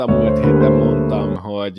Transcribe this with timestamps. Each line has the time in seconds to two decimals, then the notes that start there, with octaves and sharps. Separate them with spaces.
0.08 D2 C#5
0.26 C5
0.43 D3 G3 A#3 B4
0.56 B4
0.60 C5